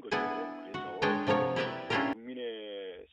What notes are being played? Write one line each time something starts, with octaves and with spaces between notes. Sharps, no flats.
B3 D4 E4 F#5 G#5
F#4
G#3 D4 C#5 D#5 G5
C3 F3 B3 A#4 C#5
E4 G4 A#4 B4 D5 E5
C#4 D4 E4 F4 G4 A#4